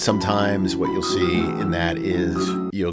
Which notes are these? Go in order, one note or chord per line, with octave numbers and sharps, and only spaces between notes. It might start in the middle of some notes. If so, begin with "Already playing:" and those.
Already playing: F#3
F#2 B5
A5
F#2 B5
E3
B2 B5
D#6
F#3
D#6
E2
E6
E3 E6
E3
F#2
F#3 D#6
E6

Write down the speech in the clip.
sometimes what you'll see in that is you'll